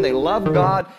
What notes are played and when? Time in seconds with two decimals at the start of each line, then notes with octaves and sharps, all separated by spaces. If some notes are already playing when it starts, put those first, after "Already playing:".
Already playing: D3 G4
0.10 D#4
0.30 D#5
0.46 D#3
0.50 D3 D#5
0.62 C3